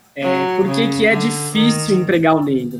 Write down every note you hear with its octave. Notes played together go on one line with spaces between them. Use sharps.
F#3
C#3
D3
D#3